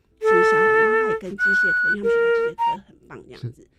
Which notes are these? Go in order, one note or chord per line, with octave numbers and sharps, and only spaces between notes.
A4
F#6
A#4
A#5